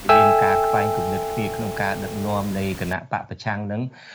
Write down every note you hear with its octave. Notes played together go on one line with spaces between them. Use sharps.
A4 E5 G5 G#5 E6